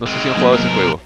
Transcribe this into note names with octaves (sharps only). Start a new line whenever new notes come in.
G#3 C4
F#3 A#3 B3
C3 A#4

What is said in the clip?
No sé si han jugado ese juego.